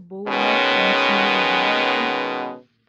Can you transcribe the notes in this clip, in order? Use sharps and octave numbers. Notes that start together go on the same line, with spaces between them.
B2 D#3 G#3 B3 C#4